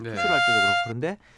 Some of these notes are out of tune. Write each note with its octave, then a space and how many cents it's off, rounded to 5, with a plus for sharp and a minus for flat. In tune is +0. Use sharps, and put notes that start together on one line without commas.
F5 +5